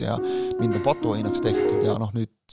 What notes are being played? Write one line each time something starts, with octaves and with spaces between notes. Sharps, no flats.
F#4
F4
D#4
F4
F#4
G#4
A#4
G#4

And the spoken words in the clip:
ja mind on patuoinaks tehtud ja noh, nüüd